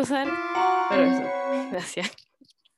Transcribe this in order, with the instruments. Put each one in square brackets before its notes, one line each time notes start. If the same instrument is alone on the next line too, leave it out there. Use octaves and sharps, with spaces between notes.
[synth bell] E4 [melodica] F4 C6 D6
[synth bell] F#4 A#5 C#7 [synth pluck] F#5 C#6
[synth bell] C4 C#5 C#7
[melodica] B4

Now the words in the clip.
usar, pero eso. Gracias.